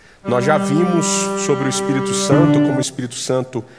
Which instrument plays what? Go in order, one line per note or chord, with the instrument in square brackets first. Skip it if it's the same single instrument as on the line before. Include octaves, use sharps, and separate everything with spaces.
[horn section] G3
[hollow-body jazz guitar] D3 [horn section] D4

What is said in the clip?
Nós já vimos sobre o Espírito Santo, como o Espírito Santo